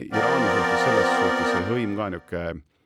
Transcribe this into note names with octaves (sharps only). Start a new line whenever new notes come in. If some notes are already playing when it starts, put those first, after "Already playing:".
F3 B3 C4 A#4 D5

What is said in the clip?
Iraani suhtes selles suhtes see hõim ka niisugune